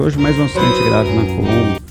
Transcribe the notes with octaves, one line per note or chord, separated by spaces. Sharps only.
A#4 C5
F#3 B3 E4 C5 B5 D#6
F#2 G#4 A#4
D#4 G4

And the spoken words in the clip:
Hoje mais um acidente grave na Colômbia.